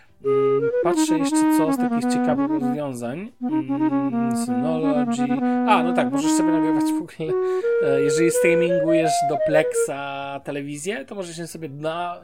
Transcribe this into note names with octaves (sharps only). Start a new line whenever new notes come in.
G#4
A#4
B4
F4
D#4
D#4
C#4
D#4
C#4
B3
A#3
B3
C#4
D#4
B3
B3
D#4
C#4
D#4
C#4
A#3
B3
C#4
B3
A#3
B3
B3
C#4
B3
C#4
D#4
F#4
A#4
B4
C#5
D#5
F5
F5
D#5
C#5
B4
A#4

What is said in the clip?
Mm, patrzę jeszcze co z takich ciekawych rozwiązań. Mm, Synology. A, no tak, możesz sobie nagrywać w ogóle. E, jeżeli streamingujesz do Plexa telewizję, to możesz sobie na